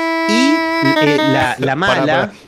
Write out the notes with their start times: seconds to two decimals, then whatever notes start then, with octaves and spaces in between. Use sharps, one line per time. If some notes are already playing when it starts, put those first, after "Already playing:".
Already playing: E4
0.85 E4
0.96 D#4
1.07 D4
1.18 D#4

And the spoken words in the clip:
Y eh, la, mala.